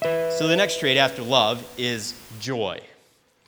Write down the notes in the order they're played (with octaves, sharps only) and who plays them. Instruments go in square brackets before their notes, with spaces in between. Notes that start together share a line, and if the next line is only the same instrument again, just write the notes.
[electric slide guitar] B4 E5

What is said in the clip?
So the next trait after love is joy.